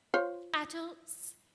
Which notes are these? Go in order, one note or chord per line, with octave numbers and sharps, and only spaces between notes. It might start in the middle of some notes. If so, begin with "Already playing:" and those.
F4 C5 C#5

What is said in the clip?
adults,